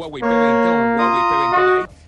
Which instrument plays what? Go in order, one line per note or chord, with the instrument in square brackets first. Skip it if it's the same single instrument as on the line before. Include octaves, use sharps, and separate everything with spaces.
[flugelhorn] A#3 [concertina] C#5
[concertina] F4 A#5 D#6
[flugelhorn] F#4 [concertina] D#5